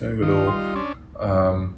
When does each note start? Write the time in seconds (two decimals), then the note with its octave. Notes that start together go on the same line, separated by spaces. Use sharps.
0.22 D#3 D#4 F4
0.47 G3 C6
0.75 C#4 D4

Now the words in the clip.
Ik bedoel, ehm,